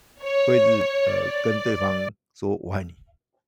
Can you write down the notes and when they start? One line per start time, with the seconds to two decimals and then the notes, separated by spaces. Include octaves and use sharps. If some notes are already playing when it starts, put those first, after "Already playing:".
0.21 C#5
1.11 D5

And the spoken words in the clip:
会一直呃跟对方说我爱你，